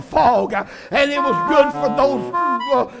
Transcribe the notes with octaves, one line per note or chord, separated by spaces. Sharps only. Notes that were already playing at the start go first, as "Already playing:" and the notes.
F4
D4
D3
B2
F4
B5